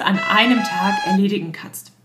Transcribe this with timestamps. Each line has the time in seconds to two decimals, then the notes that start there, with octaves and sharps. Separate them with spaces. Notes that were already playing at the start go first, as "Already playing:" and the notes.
0.15 E5
0.59 G#5